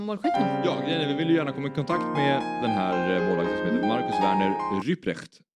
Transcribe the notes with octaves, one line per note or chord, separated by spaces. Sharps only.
F5
C#3 G3 C4 G5
F3 A#3 D#4 C6
G#5
G#5
G5
C5
G#4
F3 G#3 D#4 C5
G5
G#5
A#5
C6